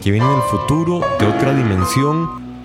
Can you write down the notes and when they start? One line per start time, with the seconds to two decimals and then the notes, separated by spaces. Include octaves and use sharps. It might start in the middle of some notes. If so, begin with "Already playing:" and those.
0.19 C5 D5 B5 C6 D6
1.02 C#5
1.19 C#2 A2
1.78 C6 D#6